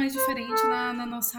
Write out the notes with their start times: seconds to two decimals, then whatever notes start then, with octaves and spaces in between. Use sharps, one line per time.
0.16 C5
0.51 A4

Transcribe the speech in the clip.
é diferente na, na nossa